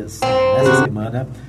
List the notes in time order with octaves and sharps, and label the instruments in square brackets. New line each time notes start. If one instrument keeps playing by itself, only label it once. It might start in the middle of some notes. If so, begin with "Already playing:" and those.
[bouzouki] C4
[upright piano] C#3
[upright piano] C3 [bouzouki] F#4